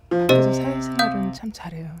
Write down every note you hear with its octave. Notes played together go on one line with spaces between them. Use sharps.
F3
C3 G4 C5 D#5
F5 D#6 G6